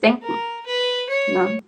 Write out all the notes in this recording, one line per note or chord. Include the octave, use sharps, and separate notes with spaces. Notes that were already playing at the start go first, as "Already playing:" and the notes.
A#4
B4
C#5